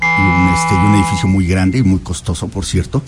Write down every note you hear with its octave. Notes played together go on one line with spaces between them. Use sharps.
E3 C7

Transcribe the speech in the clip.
y un este y un edificio muy grande y muy costoso, por cierto.